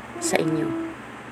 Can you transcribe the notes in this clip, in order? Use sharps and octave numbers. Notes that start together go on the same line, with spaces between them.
F4
E4
F#4
E4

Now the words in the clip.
sa inyo